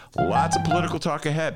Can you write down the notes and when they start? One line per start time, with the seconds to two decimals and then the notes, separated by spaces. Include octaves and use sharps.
0.18 E3 F5
0.36 G2 G#5
0.53 E3 G5
0.71 G2 F5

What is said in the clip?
lots of political talk ahead.